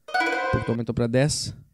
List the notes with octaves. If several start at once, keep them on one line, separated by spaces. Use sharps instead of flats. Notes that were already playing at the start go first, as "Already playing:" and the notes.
D#5
F#5
E4
B4
C5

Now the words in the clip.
Depois que tu aumentou para 10,